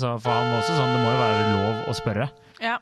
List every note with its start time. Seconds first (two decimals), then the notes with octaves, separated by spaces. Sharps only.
0.25 A4 F5